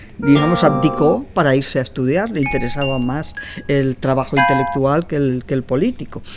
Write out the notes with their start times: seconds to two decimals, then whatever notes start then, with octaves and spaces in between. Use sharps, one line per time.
0.23 A#4
0.35 A#3 C4 A#4 F5 D6
0.64 B2 G3
2.43 G#5 C#7
2.82 F7
3.37 G#6
4.37 F5 G#5 B5 G6 G#6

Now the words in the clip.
digamos, abdicó para irse a estudiar, le interesaba más el trabajo intelectual que el, que el político.